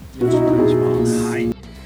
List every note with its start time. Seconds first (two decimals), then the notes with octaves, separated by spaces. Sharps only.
0.21 B2 F#4
0.28 E4
0.33 D#4
0.46 E4
0.58 B2 G#4
0.95 A#2
1.33 A#2